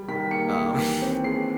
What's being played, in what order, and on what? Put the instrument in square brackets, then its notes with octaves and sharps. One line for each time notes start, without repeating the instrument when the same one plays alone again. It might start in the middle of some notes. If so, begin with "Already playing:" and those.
Already playing: [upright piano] G3
D#3 B6
A#3 C#7
D#3
E3
C4
G#3 C7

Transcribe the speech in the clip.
Um,